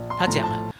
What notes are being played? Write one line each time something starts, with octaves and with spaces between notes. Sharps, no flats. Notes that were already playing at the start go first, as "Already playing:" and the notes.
Already playing: A#1
C6
A5
A2 F3 A#5
A5